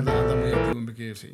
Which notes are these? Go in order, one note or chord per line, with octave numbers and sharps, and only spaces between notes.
A#1 A4
E3 A#4